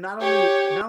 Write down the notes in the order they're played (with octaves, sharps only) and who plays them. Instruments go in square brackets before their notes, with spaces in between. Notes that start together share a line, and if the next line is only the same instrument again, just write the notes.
[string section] G4 C#5